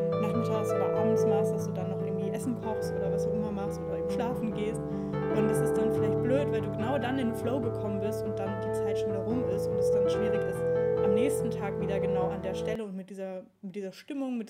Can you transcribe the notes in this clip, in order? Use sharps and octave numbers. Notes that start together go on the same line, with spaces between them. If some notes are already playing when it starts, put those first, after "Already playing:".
Already playing: E3 G3
A2 D5
A2 D5
E3 D5
E5
G3 D5
A2 A4
G3
G3
A2
A2
G3
G3
A2
E2 G4
E2
E3
G3
E2
E2
E3
G3
D2
D2
D3
G3
D2 A4
G4
D2 E4
G4
D3
G3
A2
A3
A3
A2
A2 G4
A3
A3
A2
A2
A3
A3
A2
A2 A4
A3
A3
A2
E2
E2
B2
A3
E4
E2 G4
E2 G4
B2 G4
A3 A4
E2 A4
E2
E3
A3
E2
E2
E3
A3